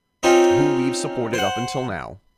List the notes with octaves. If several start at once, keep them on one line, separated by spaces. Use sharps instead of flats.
C4 C#4 D#4 F4 G4
C5 F#5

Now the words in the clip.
who we've supported up until now